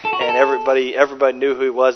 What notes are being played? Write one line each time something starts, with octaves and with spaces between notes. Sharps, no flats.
A4
F#4
A#4
A4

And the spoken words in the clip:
and everybody everybody knew who he was.